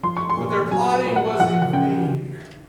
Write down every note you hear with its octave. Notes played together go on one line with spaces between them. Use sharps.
F3 C6
C#6
C6
A#2
F#3 G#5
A#2
F#5
F3 F#5
F#5
C#3 G5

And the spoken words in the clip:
but their plotting was in vain.